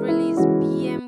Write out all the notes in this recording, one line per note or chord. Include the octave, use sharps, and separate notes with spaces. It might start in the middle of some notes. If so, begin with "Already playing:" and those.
Already playing: E3 G#3 C#4 A#4
E4
E3 G#3 C#4 F#4